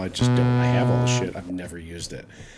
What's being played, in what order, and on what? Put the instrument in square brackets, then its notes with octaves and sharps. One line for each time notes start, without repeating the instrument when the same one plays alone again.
[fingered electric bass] B2